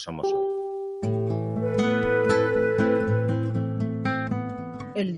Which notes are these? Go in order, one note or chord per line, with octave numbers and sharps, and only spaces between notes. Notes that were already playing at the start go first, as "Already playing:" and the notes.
G4
A4 B4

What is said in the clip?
somos hoy. El